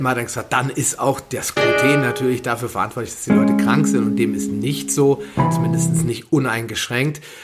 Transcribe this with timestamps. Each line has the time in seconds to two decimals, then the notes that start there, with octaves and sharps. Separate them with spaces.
1.57 D4 G#4 D#5
3.30 G#3 C#4
5.37 C2 E3 B5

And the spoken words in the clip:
Man hat dann gesagt, dann ist auch das Gluten natürlich dafür verantwortlich, dass die Leute krank sind und dem ist nicht so, zumindest nicht uneingeschränkt.